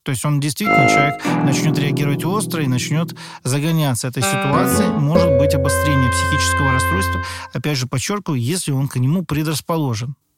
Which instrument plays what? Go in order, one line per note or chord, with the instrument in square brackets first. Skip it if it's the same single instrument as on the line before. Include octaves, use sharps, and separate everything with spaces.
[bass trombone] G#1 [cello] F5 [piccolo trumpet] E6
[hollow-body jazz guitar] B2 E3 F#3 D4
[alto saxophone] G3
[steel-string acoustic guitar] C3 F#3 [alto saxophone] B3
[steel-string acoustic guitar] G#3 A3 C#4
[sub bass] F2 [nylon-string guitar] B4 C#5
[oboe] C5